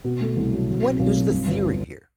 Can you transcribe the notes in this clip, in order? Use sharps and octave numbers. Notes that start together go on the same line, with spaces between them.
B2
A3
C2
F#3
B2
C4
B1
A3
G2
G1